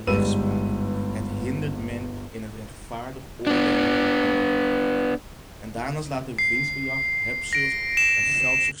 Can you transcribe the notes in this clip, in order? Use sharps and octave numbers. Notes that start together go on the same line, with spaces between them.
G1 G#2 G3 B4 E6 D#7
B3 D4
C7
A#6 D7
E7